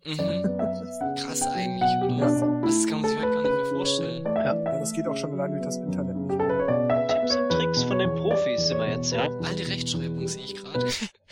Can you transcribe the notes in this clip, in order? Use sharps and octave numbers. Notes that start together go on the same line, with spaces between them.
F#2 D5
B3
E5
B3
C#3 F#5
B3
G5
F#3
B2 F#5
G4
B2
D4
B2
D4
A3 E4
A3
A4
A3
B4
C#3 B4
C#3
C#5
E3
A3 D5
E5
D5
E3
E5
A3
C#3
F#3
B3
F#2
C#3
G4
C#3 A4
B4
C#5
B2 D5
E5
B3
E5
B3
C#5
E2 B4
B2
C#5
E2
G3 D5
E2
C#5
B2
G3 B4
E2
B2
E2
G3
G3
B2 B4